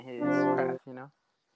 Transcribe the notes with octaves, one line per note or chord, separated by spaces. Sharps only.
C3 F3 D4